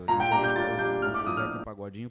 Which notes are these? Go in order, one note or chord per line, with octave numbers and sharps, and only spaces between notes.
A#2 A#5
G5
G3 A#3 D4 A#5
G6
A#2 A6
G3 A#3 D4 G6
A2 F6
D6
F3 A#3 D4 D#6
F6